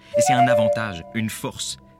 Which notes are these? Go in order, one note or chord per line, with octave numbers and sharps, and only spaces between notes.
D5
F#5
F5
D5